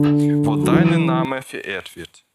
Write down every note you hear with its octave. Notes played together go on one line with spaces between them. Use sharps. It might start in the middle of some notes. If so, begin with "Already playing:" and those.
Already playing: D3
F#3
E3